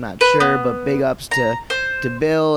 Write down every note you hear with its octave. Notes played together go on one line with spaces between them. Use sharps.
B4
B3
A#5
C5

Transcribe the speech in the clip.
not sure, but big ups to to Bill